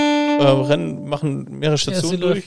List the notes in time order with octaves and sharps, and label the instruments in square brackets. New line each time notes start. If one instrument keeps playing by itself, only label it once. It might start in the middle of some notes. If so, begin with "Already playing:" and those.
Already playing: [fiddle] D4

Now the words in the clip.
Äh, rennen, machen mehrere Stationen ja, sie durch.